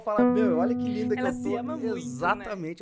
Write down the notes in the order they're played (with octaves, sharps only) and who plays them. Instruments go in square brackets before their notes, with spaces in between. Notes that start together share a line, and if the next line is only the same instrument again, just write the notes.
[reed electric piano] B3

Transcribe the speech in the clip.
fala, meu, olha que linda que Ela eu tô. se ama muito, né? Exatamente.